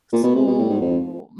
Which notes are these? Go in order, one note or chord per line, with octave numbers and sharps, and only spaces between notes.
A#2
B2
C3
B2
A2
G#2
F2